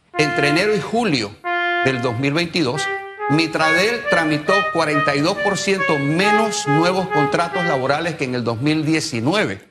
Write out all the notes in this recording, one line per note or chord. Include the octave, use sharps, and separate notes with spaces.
F4
F4
G4
G#4
C#5
D5
D#5
D#5
D5
C#5
G#4
G#4
G#4
G4